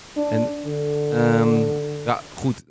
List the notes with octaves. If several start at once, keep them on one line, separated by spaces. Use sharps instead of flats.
D4
D3